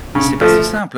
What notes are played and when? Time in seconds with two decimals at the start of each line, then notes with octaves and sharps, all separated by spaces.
0.15 C#3
0.41 F3 A3